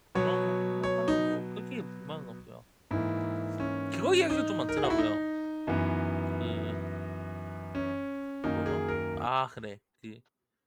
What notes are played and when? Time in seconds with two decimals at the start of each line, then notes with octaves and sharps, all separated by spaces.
0.15 B2 F#3 B3 C#5
0.83 C#5
1.08 D#4
2.91 G#2 E3 A#3 E4
3.60 C#4
4.30 D#4
4.69 A#4
4.77 G#4
4.84 F#4
4.90 E4
4.98 D#4
5.67 F#2 E3 B3
7.75 C#4
8.44 F#2 D#3 A#3 D#4
8.66 G#4
8.88 A#4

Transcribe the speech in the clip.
그런 부분 생각하면 뭐 크게 불만은 없고요. 그거 이야기가 좀 많더라고요. 그 뭐죠? 아 그래 그